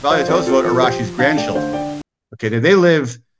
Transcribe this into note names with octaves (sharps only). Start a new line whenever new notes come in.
F3 C5 F5
C4 A4 D5
C4 F4 A4
F3 F4 A4
F3 G4 C5
F3
D3 F5 A5
A3 D5 G5
D3 C5 F5
D3 D5 G5